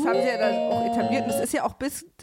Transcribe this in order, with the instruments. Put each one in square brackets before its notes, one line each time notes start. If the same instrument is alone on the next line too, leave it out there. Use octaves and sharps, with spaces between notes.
[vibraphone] C#5
[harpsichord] F3 [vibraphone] C5
[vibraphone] C#5
[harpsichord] A#3
[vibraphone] D#5
[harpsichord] A#3 [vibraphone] F5
[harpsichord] A2
C#4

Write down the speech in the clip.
Das haben sie ja da auch etabliert und es ist ja auch bis